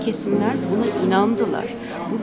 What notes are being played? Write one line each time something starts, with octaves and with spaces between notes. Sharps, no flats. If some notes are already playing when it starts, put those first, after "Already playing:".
Already playing: C3 E3 A3 C#4
A2 F3 G#3 C4
A#2